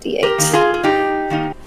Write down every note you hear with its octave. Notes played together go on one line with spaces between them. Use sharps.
G4 A#4
D#3 A#3 D#4
F4 G#4
G#4
G2 D#4 G4
D#3 A#3 D#4